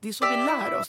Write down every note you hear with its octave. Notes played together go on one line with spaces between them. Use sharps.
G4 D5 E5
E4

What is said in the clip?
Det är så vi lär oss.